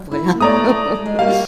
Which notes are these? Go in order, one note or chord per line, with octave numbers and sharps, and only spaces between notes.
E4
A3 A4 C#5 D5 A#5 D#6
G#3
G3 A#3 F#4 F5